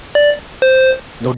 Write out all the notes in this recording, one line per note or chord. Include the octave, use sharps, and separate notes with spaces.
D5
C5